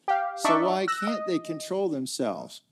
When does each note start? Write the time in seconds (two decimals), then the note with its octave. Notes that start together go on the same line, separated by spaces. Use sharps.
0.08 G4 F5
0.44 D4 D#4 D5 E5 C#6
0.88 E6 F#6 A#6
1.07 D#5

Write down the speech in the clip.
So why can't they control themselves?